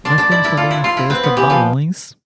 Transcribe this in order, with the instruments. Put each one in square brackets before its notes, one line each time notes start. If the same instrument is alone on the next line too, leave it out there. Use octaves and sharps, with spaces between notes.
[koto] D4 [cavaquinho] C6
[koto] D4
[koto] E4 [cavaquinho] D5
[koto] E4
[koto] F4 [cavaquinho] A4
[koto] E4
[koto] F4 [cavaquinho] C6
[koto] E4
[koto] C4 [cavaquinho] B4
[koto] B3
[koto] E3 [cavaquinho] G4
[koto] F3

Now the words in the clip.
Nós temos também na festa balões.